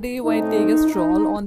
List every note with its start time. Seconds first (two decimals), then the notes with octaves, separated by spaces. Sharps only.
0.24 A2 A3 C4 D#4
0.88 D#4